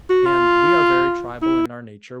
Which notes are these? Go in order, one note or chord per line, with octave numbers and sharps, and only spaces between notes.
F#4
F4
E4